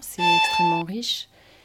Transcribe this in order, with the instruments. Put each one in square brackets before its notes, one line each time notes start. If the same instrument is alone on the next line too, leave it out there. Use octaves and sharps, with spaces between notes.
[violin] A5